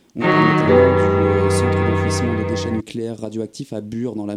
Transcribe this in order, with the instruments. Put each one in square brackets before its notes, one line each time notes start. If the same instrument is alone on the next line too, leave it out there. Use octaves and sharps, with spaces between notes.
[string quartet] D#3 F#3
[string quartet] F#2 D#3 [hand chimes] G4 G#4 B4